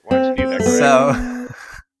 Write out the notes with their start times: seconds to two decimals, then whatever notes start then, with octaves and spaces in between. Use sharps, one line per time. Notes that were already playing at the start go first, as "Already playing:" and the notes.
0.11 C4
0.38 C4
0.60 A3
0.66 B3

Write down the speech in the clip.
Why'd you do that, Greg? So,